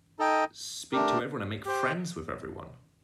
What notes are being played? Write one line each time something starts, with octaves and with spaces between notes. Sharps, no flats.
D#4 A4 D#5 G5
A3 D4 G4 A#4
G4 C5 G5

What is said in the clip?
speak to everyone and make friends with everyone